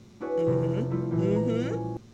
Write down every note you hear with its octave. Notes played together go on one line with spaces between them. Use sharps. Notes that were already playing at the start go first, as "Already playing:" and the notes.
D4 E4 F#4 G#4 B4 C#5
F1 C3
F3 G3 A3 E4 F4
A#1 A#2 E3
A#5
C#4